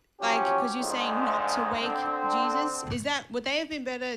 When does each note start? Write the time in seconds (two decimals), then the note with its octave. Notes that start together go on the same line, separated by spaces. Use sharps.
0.20 F3 F#3 C#4 G4
0.80 A#1 G#2 D3 D#3 F3 G#3
1.82 D3 C4